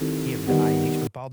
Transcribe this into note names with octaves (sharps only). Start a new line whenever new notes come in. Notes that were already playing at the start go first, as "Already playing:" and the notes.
Already playing: D#3 G3 C4 E4 A4
D#3 G3 B3